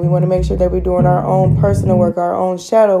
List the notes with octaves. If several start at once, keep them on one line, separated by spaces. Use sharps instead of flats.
D#3
B1
D3 A#3
B1 A2 C3 D#3
F#1 F#2
B2 G#3